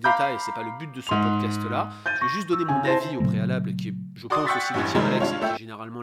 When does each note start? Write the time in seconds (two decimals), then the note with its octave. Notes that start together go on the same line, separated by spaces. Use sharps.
0.04 F5 A#5 B5 D6 G6
1.07 G#2 C6 F7
2.06 G6 A6 D#7
2.21 C#6 A#6
2.53 E6
2.68 C#3 G#5
2.85 E4 C5 A5 A#6
3.20 A#2 C#3 F#3 A3
4.30 F#4 D5 C6 D6 D#6
4.46 F#5 G5 C#6 E6 A6 B6
4.74 A1 G2 E3
4.95 C3 D#3 F3 G3 G#3 C4
5.20 D4 F4 C#5
5.41 A3 E5 G5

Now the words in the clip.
détails, c'est pas le but de ce podcast-là, je vais juste donner mon avis au préalable, qui est, je pense, aussi le tien, Alex, et qui est généralement